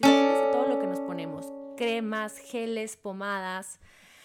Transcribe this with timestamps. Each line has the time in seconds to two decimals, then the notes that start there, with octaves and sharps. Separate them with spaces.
0.03 C#4 A4 D5